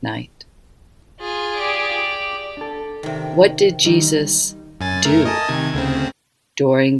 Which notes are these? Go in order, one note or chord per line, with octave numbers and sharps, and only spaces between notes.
F4 G#4
G4 D5
D4 A4
C3 D#3
D#3 G3 D#4
F#2 G#5 A6
A3 A#4
D#5 G#5 A5
C3 D#3 G#6
D2 C#3 C4